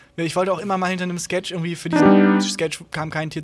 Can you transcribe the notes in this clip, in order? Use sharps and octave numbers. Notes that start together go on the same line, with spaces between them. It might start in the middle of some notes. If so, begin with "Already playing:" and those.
G3 B3 D4 D#4 G4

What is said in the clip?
Ich wollte auch immer mal hinter einem Sketch irgendwie für diesen Sketch kam kein Tier